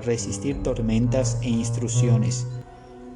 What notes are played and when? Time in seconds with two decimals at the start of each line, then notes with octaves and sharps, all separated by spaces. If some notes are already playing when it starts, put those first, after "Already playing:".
0.17 G2
0.60 G#2
1.05 A#2
1.48 A#2
1.93 B2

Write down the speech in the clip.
resistir tormentas e instrucciones,